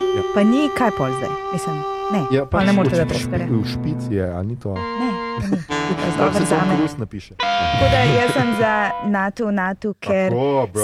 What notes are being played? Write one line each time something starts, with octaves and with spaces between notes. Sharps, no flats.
F#4 G4
B2 A3
A#3 C6
E2 D3
D3
B4 F5